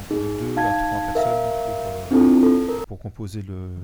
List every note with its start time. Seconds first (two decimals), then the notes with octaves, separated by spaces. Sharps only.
0.11 D#4 G#4
0.56 D#4 F5 A5 G#6
1.15 A#4 E5 F5
2.11 C4 D4 E4 F4 A4
2.43 A4
2.68 A#4